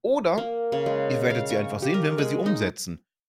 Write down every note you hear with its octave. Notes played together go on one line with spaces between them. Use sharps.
A#3
C#3
G#3
F5
C#6
G4
A#4
G#3
D#4